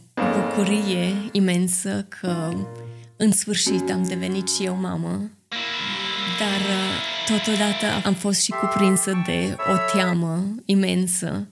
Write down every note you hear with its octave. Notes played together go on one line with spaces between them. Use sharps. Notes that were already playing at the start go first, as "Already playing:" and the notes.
F2 G#2 A#3 C#4
F4
A#2
F#2
A#3 E4
G4 A4 E5 C6
G5 A5 C#6
A4 C#5 E5 B5 E6